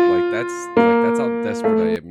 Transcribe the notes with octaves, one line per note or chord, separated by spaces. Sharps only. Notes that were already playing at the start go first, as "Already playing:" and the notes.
Already playing: F4
A#3
A3